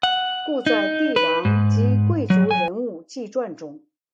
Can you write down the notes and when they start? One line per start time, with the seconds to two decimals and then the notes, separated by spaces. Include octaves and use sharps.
0.03 F#5
0.66 D#4
1.16 B4
1.45 G#2
2.30 F#3
2.51 G#5